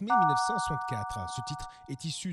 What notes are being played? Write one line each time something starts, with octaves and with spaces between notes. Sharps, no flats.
F#5 A#5 D6 F#6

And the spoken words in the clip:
mai 1964. Ce titre est issu